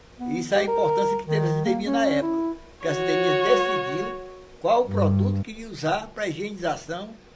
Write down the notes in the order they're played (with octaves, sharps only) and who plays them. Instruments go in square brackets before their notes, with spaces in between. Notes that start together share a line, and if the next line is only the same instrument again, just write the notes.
[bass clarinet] B3
G4
A#4
D#3
A#3
C#4
E4
[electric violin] F#4 C#5
[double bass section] G2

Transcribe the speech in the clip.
Isso é a importância que teve a endemia na época. Que as endemias decidiu qual o produto que iria usar para higienização